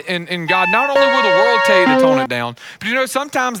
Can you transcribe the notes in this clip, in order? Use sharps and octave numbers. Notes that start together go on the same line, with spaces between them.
A5
C#5 A#5 F6
C4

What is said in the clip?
in, in God. Not only will the world tell you to tone it down, but you know, sometimes